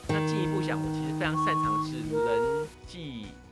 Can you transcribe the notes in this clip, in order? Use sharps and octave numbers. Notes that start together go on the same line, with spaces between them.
D#3
C#6
A#4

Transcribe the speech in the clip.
那进一步想，我其实非常擅长的是人际。